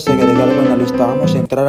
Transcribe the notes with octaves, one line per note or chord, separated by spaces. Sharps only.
E2 B2 G3 C4 A4
A4
D4
C4
B3
B3
C4
C4
A2 E3 G3 B3